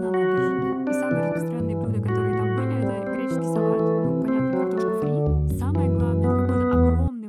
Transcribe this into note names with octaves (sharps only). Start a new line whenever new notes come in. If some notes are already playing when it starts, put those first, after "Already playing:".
Already playing: F#3
F#4
C3
C3
D4
E3
E3
G2
A2
F#4
A2
C4
G3
C4
E3
A3
E3
C3
C4
F#3
A3
D3
D2
F#2
E3
F#2
B3
B3
E2